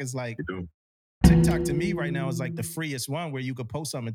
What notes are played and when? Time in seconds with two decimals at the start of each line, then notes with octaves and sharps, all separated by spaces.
1.24 E3 F4